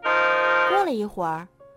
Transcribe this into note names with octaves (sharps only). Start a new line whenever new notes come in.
F3 D#4 A#4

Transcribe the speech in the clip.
过了一会儿，